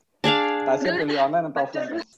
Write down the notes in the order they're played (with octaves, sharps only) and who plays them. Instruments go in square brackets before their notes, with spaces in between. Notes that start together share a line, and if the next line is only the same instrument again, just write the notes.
[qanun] D4 G#4 D5 F5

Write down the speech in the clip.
Tasya pilih online atau offline?